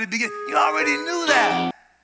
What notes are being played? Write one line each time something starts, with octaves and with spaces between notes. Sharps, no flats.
G#4
B4
D#4 G#4 C#5 D6
F2 F#5